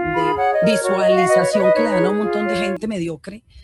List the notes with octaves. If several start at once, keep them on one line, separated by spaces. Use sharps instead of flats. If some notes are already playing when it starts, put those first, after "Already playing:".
Already playing: F4
G#4 B5
C#5 F#5
D#5
A#4
C#5
F#4 C#5
D#5
F#4
F5
B4 D#5
C#5
B4 D#5
C#5
D#5
D#4 C#5
C#5
G#4
F4
C#5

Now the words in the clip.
de visualización que le dan a un montón de gente mediocre,